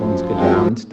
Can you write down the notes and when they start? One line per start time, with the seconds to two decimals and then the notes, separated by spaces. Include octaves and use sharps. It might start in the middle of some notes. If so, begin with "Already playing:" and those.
Already playing: F#2 F3
0.37 G#3 C4